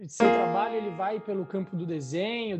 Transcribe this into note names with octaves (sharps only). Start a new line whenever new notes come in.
A#3 F4 G#4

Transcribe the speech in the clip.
seu trabalho ele vai pelo campo do desenho,